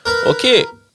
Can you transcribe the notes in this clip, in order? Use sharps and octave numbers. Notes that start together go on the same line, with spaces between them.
A#4 B4 A#5